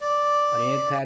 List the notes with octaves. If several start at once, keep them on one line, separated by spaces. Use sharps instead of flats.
D5